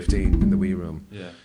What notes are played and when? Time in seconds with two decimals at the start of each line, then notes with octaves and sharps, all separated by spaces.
0.08 D4
0.17 B3
0.25 C4
0.33 E4
0.41 G3